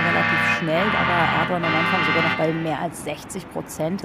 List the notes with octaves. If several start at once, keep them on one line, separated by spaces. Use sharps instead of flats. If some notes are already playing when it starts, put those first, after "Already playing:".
Already playing: G#2 E3 G3 A#3
E2 C3 F3 G#3
G#2 F3 G#3 C4 G4